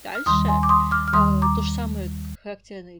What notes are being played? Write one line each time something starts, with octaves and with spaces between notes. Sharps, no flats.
F6
D#2 D#3 G3 C6 D#6
G#5 C6
D6
C6 D#6
D6 F6
F6
D#2 D#3 G3 C6 D#6
A#5 D6